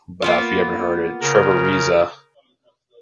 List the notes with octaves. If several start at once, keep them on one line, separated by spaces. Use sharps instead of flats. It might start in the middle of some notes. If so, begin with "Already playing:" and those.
A#3 B3 F4
C#3 A#4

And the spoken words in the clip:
But if you haven't heard it, Trevor Ariza,